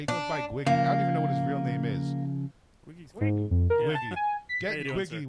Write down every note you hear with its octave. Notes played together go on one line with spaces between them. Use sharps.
D4
C#3 F3 A#3
G#2
F2
A#4
A5
G#5
B6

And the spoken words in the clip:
He goes by Gwiggy. I don't even know what his real name is. Quiggy's good. Wiggy. Yeah. Gwiggy. Get you doing, Gwiggy sir?